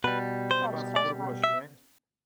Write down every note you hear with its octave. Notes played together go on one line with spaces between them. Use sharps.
B2 G3 B4
C5
D5
E5